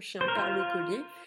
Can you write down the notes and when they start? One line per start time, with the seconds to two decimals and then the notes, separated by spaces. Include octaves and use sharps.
0.21 C5
0.28 A#4
0.36 F4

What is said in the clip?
chien par le collier,